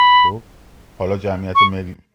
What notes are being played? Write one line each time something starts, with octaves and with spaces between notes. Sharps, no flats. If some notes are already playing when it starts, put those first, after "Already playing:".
Already playing: B5
C#6